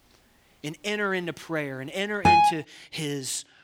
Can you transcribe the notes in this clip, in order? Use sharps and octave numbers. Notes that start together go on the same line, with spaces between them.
G#5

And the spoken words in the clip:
and enter into prayer and enter into His